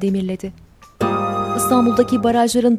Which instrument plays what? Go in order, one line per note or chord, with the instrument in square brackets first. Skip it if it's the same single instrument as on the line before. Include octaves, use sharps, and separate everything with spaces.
[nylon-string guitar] G#2 G3 [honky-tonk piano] A#3 F4 G4 [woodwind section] D#6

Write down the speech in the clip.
demirledi. İstanbul'daki barajların